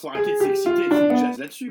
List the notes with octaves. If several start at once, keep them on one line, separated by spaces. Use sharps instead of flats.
G#4
G4
F4
D4
B3